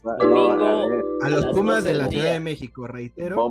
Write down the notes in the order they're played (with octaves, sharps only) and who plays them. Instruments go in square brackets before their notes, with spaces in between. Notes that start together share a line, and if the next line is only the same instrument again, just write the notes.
[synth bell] D#4 F4 G4 B4 D5 D6